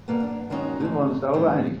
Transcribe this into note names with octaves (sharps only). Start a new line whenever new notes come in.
D3 G3 A#3 B3
D4
D#3 G#3 B3 C#4 D#4 F#4
G#3 A3
A2 E3 F3 C5 C#5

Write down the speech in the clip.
sind wir uns darüber einig.